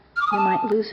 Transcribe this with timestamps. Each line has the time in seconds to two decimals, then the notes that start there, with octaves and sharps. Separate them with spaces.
0.16 F6
0.21 D6
0.26 D#6
0.32 G#5
0.37 A5